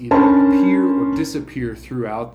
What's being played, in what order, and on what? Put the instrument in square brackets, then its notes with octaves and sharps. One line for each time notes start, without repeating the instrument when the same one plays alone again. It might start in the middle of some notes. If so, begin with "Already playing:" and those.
[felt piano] C#4 D4 A#4 C5 A5 B5